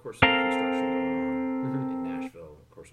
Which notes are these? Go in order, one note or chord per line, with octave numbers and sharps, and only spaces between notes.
C4 A4 A#4 F5 A#5